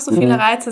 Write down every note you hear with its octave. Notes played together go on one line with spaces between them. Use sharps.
A2
F3
B2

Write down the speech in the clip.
so viele Reize